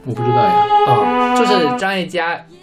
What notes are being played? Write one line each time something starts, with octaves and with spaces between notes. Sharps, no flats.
G#4
B3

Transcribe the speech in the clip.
我不知道呀。啊、就是张艾嘉